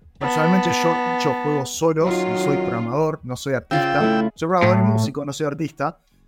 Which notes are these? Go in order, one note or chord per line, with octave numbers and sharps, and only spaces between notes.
B3 A5
D#3 F#3 C#4 F4
C#3 F4 D5 G5 E6
A3 E4
A2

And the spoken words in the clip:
Personalmente yo hecho juegos solos y soy programador, no soy artista. Soy programador y músico, no soy artista.